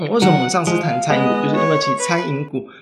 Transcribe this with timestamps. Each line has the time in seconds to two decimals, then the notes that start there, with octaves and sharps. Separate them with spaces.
0.22 D#3 F#3 F#5
0.67 F3 G#3
0.81 F5
1.10 G#3 B3 D#5
1.55 C#5
1.99 B4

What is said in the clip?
嗯，为什么我们上次谈餐饮股，就是因为其实餐饮股